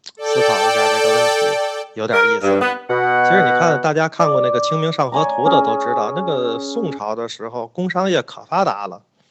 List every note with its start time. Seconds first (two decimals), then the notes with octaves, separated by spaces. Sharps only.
0.17 A4 D5 G5
2.14 A#4
2.42 G2
2.61 B3
2.90 B2 F#5
4.19 D5
5.12 C#5 G#5 A#5
5.46 C#4 G#4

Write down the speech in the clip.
思考一下这个问题，有点意思。其实你看，大家看过那个《清明上河图》的都知道，那个宋朝的时候，工商业可发达了，